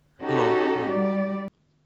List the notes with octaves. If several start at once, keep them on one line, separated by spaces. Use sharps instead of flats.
C#4 D#4 F#4 G4 A4
G3 D5